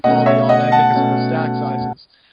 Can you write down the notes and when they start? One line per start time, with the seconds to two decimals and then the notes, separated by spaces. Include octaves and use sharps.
0.04 B2 A3 C#4 D#5 F#5
0.26 C#5 E5
0.49 D#5 F#5
0.72 F#5 A5
0.94 B2 A3 C#4